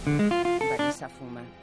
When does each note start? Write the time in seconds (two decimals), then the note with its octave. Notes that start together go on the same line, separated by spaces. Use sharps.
0.07 D3
0.19 G#3
0.31 F4
0.45 F4
0.61 A4
0.79 D4